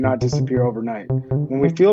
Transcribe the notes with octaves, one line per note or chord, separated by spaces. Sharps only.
A2
B2
D3
C3
B2
C3
C3
D3
E3